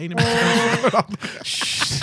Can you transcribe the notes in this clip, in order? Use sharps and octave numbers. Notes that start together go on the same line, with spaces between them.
A#3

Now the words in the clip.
ene en de andere.